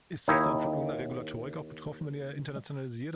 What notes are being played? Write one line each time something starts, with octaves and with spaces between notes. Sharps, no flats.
D#2 D#4 E4 C#5